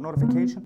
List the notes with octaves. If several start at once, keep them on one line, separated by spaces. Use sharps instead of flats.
C#3
A#3
B3